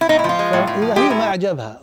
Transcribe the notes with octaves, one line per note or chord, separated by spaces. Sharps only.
E4
A2 D#4
E4
F3
F4
G#3
A2
A2
F3
G#3 G4
A2 E4